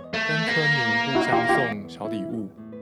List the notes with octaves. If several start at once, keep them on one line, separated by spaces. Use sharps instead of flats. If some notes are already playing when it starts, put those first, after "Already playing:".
A3
A#3
E4 F#4
F4 G4
F4 G4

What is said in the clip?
跟村民互相送小礼物。